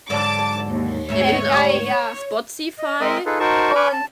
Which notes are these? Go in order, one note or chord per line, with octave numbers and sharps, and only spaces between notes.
G#2 D3 F#3 A5 D6
D#2
D2 G#2 C#5 E5
D#5
G#3 C4 A#4 D#5 E5 D#6
D#4 F4 G#4 A4 B4
D#4 F#4 A#4 C5 A5 C#6
B4 G#5 B5 C#6 D6 F6
A5